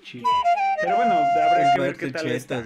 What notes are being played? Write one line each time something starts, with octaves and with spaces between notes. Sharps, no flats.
B5
F5
G#5
G5
D#5
G5
F5